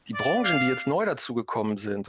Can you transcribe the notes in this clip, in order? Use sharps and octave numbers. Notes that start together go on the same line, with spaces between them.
D5
F5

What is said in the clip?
Die Branchen, die jetzt neu dazugekommen sind.